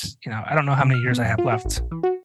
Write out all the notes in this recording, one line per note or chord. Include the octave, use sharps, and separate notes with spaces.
C#3
F6
B3
F#2
F4
F#4
G#1
A#1
E3
F#4